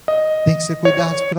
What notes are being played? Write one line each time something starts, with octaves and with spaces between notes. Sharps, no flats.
D#5
C#5